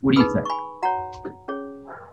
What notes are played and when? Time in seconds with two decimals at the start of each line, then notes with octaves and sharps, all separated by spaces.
0.16 D#4 G#4 B4 B5 D#6
0.45 C#6
0.50 G#5 B5
0.82 F#4 C#5 F#5 A#5
1.48 C#4 G#4 C#5